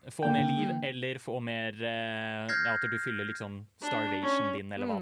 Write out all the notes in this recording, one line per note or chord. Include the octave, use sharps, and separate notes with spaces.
D3 A#3 G5
F6 G6 G#6 A#6 C7
D4
C#4